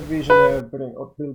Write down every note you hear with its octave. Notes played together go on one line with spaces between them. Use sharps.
B4